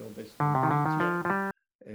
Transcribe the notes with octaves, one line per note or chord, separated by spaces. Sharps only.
D3
C3
D#3
D3
D#3
F3
F3
G3